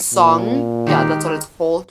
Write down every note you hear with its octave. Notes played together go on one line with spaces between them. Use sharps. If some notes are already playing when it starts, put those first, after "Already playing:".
A#2
D#3 G#3 D#4 G4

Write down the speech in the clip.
Song. Yeah, that's what it's called.